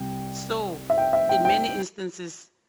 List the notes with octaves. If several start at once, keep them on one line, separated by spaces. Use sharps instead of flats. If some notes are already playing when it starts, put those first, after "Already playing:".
Already playing: C2 C3 G3 G5
E5
G5
E5
G5
G5